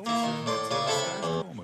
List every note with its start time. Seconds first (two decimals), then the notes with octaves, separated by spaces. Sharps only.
0.06 A#3 E4
0.24 D#3
0.46 A2 D5 C6
0.71 C#3 D5 G#5
0.87 C3 E4 A4 E5 B5
1.23 E2